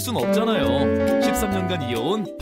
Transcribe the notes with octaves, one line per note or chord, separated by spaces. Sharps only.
G3
A3
C#4
A3
C#4
B3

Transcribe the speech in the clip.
순 없잖아요. 13년간 이어온